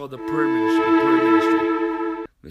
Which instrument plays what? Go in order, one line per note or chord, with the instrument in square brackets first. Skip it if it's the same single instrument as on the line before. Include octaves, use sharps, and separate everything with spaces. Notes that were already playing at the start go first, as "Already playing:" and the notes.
[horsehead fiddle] E4 A4